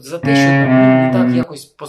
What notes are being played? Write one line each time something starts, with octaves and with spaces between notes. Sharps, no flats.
C#3
C3
B2